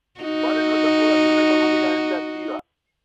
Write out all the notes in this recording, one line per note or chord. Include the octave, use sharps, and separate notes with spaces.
D#4 F#4